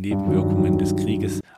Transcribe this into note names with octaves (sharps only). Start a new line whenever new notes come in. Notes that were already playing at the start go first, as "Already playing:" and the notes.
G2
D#3 F#3
G2
D#3 F#3
G2